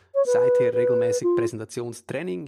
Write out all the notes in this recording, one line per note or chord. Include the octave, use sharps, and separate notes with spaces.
C#5
B4
B4
F4